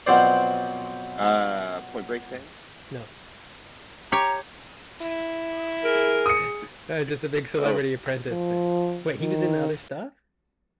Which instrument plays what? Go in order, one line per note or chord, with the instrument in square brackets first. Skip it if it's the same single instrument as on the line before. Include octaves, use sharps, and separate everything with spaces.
[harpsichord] B2 F3 F#3 C4 C5 D5
[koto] G4 C#5 [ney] A#5
[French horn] E4
[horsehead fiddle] G#4 [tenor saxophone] A#4
[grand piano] D#6 C#7
[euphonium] F3
D#3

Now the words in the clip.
Uh Point Break fan? No. Uh, just a big Oh. Celebrity Apprentice fan. Wait, he was in other stuff.